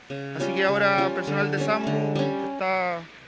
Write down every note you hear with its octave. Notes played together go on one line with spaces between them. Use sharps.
C#3
G3 C#4 F4
C#3
G3 C#4 F4
D3
G3 C#4
D3
G3 C#4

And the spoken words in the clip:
Así que ahora personal de SAMU está